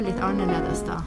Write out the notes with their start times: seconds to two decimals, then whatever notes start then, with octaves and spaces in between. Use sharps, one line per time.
0.04 A#3
0.16 B3
0.27 C#4
0.38 G#4
0.49 F#4
0.60 F4
0.72 G#3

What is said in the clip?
er litt annerledes da.